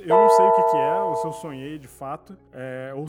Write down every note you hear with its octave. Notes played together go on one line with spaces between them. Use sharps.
A#4 E5 A5 B5